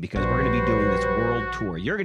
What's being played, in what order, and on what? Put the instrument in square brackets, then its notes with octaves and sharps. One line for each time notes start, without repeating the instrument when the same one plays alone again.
[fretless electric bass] A#1 [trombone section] G3 B4 [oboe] F#4 [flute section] C5